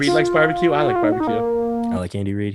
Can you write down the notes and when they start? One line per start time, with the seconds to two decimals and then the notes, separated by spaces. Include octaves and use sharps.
0.07 F4
0.71 F#4
0.79 F4
0.88 F#4
0.96 F4
1.04 D#4
1.12 F#4
1.20 D#4
1.27 A#3